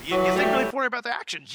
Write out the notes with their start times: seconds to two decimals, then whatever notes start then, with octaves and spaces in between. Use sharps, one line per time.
0.11 E3 F#3
0.35 G3 A3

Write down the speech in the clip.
You, you think really poorly about their actions.